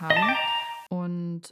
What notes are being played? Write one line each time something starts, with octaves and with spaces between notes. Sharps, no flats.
D#5
A5
D6
G5
A#5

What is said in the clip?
haben. Und